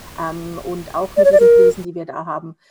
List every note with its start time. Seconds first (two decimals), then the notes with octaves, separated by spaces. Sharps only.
1.17 D5
1.25 C#5
1.32 D5
1.40 A#4